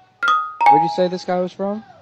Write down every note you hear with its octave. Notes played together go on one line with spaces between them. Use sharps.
F6
D#6
A#5
G#5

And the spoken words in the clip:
Where'd you say this guy was from?